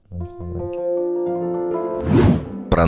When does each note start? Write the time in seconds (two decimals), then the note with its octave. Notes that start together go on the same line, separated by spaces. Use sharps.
0.20 F4
0.40 F4
0.59 F3
0.77 F3
0.97 D4
1.15 A#3
1.35 F4
1.54 D4
1.74 E4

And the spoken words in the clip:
на нефтяном рынке. Про